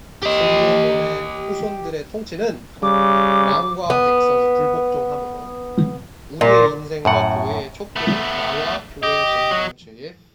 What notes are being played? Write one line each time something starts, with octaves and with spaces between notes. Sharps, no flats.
G4 D#5
C#3 G3 D6
B3
A#2
F#2 A2 F#5
A3 B3
G4 D#5
F#3